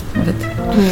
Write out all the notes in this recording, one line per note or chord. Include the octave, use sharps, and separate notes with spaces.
A2 D#5
E5
F3 A#3